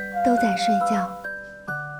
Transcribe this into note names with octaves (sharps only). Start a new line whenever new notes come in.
F5
F5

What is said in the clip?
都在睡觉。